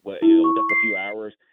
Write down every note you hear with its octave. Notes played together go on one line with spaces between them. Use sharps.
E4
C#6
C7